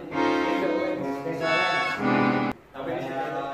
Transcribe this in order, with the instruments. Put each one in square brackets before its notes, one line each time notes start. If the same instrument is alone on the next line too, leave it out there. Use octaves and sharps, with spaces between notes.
[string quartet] C#4 D#4 F4 A4 C5 A#5
D#4
C#3
F#5 A5 C#6 E6 F6 G#6
G#2 C3 E3 B3 D4 G4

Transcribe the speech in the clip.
Special lens. special lens Tapi di sini